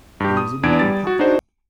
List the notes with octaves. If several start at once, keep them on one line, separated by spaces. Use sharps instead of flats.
G2 G4
D#6
E2 D4 G#6 D7
G3 A6
F#4
D4 D#4 F#4 G#4 C5